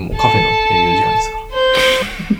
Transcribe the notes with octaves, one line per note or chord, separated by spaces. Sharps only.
A4 A5
C5 G6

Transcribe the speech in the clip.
もうカフェの営業時間ですから。